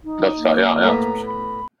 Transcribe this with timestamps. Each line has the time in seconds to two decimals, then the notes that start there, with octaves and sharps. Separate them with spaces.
0.04 D#4
0.35 A#3
0.83 A2 B3 A#5
1.27 B5